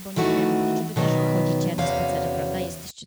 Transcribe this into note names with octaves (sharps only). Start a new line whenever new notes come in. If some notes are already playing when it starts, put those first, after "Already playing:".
D#3 E3 A3 F#4
B2 D#3 F#3 B3 B4
E2 C3 C#4 F#4 F5